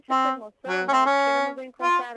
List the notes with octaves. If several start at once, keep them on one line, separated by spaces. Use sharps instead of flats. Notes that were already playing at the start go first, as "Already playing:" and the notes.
C4
F#3
C#4
C4
C#4
F4